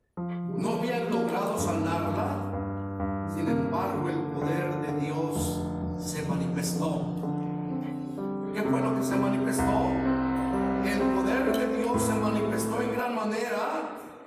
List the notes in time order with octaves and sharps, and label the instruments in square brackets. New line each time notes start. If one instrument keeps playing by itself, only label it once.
[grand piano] F3
A#3
A#3
G2
G2
G2
G2
A#3
D3
D3
D3
F1
F1
F2
D3
D3
C4
G3
C3
C3
C2
C4
G3
C4
A3
A2
A3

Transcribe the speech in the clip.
no habían logrado sanarla, sin embargo el poder de Dios se manifestó. ¿Qué fue lo que se manifestó? El poder de Dios se manifestó en gran manera